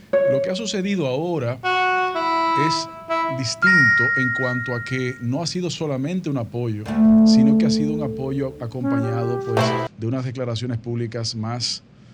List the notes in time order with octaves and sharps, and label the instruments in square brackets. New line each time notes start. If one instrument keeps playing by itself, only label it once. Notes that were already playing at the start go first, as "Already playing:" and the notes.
[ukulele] C#5
[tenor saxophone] F#4
E4
E4
[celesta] F6 A#6
[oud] D2 A3
[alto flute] C#4
G4
[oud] B2 E4 [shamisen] A3 C5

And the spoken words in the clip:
lo que ha sucedido ahora es distinto en cuanto a que no ha sido solamente un apoyo, sino que ha sido un apoyo acompañado pues de unas declaraciones públicas más,